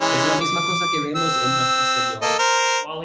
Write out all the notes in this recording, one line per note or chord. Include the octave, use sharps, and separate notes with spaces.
E3 G#3 C#4
D6
C4 E6
A#3 A4 D#5
A#4 C5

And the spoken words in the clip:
Es la misma cosa que vemos en nuestro Señor. While